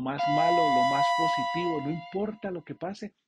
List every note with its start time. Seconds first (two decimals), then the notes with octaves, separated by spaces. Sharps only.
0.19 F5 B5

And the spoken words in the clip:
más malo, lo más positivo, no importa lo que pase,